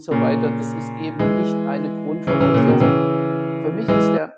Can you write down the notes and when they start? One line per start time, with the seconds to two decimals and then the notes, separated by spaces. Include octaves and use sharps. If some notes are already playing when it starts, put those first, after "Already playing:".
0.11 A#2 C#3
1.19 E3 G#3
2.27 C#3 E3
2.40 C#3 E3
2.54 A#2 C#3
2.68 B2 D#3
2.80 C#3 E3
3.88 E3 G#3